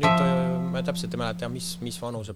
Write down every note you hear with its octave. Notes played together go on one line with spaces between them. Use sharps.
F3 E5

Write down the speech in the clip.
nüüd, ma täpselt ei mäleta mis, mis vanuse